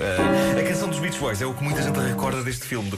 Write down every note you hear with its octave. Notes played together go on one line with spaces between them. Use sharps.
C#3 E3 G3 C#4 G4
G2 D#3 G3